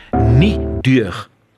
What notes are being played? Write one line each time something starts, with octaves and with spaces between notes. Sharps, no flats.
D2 A2 C3